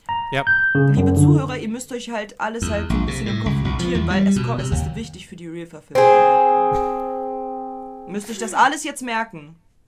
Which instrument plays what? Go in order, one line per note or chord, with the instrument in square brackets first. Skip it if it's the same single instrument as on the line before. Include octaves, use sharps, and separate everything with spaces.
[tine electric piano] A#5
G6
C#3
F#2
D3
[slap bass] E2
A#1
C3
A2
C#2
B1
F3
E2
G3
B2
C3
D#2
[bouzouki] C4 G#4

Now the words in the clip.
Ja. Liebe Zuhörer, ihr müsst euch halt alles halt so ein bisschen im Kopf notieren, weil es, es ist wichtig für die Real-Verfilmung im Nachgang. müsst euch das alles jetzt merken.